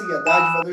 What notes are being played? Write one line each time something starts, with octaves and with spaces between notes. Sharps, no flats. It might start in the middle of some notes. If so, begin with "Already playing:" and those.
Already playing: D#6 F#6
G#5 B5 E6 E7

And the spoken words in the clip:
e a dádiva da